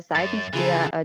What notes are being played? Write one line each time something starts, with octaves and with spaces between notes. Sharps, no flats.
F#2 A6
C#3 E3 F4 G#4 A4 A#5